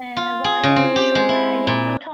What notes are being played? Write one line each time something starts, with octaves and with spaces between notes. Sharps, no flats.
F4
G#4
C#3
C4
G4
G#3
E4
A#2